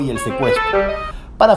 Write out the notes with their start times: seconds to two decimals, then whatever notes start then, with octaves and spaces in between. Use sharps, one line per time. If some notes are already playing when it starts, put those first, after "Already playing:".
0.16 C#5
0.30 C4
0.43 B4
0.56 A4
0.73 G3
0.89 D#5